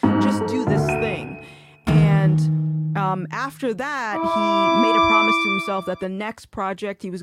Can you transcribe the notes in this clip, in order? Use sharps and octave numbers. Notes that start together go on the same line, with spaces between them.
G#2
A4
D2
D#7
D#3 E3
E4 D6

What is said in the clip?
just do this thing and um, after that, he made a promise to himself that the next project he was